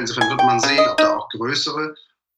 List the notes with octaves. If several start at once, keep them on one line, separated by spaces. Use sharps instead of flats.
G#5
G5
C#3
D#5
D#4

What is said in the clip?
Insofern wird man sehen, ob da auch größere